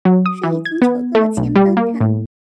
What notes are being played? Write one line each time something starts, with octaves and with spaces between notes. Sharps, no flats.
F#3
D#6
E3
G#6
B3
A3
B1
G3
A#3
A2